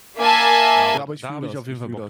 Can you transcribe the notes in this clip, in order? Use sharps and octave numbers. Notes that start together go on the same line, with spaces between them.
A#3 E5 G#5 A5